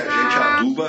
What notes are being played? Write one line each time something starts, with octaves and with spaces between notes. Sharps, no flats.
D4
B3
D4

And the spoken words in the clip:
a gente aduba